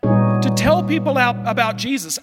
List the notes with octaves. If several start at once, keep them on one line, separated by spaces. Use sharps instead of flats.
A#2 G3 B3 D#4 G#4 C#5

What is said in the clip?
to tell people out about Jesus.